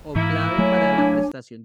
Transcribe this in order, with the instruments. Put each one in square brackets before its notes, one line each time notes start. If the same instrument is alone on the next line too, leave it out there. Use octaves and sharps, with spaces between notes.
[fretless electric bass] G#2 E3 [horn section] A#3 E4
[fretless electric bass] F#3 A3 [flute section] C#5 G#5
[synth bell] D4